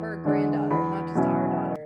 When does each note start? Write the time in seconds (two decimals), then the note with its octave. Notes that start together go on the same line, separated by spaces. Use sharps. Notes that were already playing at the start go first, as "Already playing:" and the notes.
Already playing: E2
0.24 D3 G#3 D4
0.71 E2 B5
1.15 B2 F#3 C#4 E4